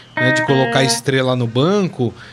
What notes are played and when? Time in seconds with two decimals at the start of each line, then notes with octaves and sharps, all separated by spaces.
0.17 D#4
0.48 A#3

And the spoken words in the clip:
Né? De colocar estrela no banco